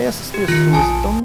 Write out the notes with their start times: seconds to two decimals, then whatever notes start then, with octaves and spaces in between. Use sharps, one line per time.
0.34 G4
0.48 D#3 F4 C#7
0.73 A#1 G#5 A5 D#6